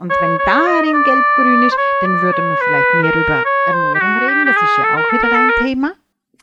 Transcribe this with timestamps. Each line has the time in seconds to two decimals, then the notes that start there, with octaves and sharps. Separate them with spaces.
0.10 C#5
0.39 C#5
0.67 D#5
0.86 D#5
0.94 D5
1.72 C5
1.78 C#5
2.05 D5
2.33 C#5
2.61 B4
3.03 A#4
3.45 C#5
3.73 C5
3.95 G4
4.01 F#4
4.29 G4
4.45 G4
4.57 G#4
4.84 A4
4.97 A#4
5.11 A4
5.24 A#4
5.35 A4
5.49 A#4